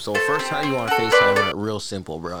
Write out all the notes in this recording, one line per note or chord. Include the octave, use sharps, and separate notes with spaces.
A3 A4 C5
C4 G4
C4
F#4 A4
C4 B4 D5
A4 D5